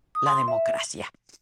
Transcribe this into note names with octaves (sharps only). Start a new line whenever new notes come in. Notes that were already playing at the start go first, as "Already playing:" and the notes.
D#6
C6
E5